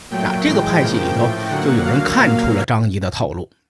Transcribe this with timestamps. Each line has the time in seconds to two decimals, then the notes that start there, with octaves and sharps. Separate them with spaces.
0.10 A#2 F#3 A3 G5
0.45 A2 E3 G#3 G5
0.80 C#3 F3 A#3 G5
1.15 A2 F3 A3
1.50 D3 F#3 A#3 F#5
1.84 D3 F#3 A#3 F5
2.19 A#2 F#3 A#3 F5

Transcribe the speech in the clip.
那这个派系里头就有人看出了张仪的套路，